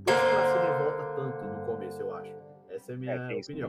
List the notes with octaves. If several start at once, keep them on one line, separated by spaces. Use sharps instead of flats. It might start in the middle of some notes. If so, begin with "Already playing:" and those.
D3 A#3 C5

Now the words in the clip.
Por isso que ela se revolta tanto no começo, eu acho. Essa é a minha é, opinião.